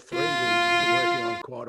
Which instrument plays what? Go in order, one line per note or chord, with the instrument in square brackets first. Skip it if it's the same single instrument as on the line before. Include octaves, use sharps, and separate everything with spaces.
[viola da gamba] F4